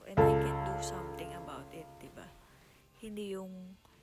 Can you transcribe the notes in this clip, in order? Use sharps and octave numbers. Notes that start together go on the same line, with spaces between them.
C#2 A4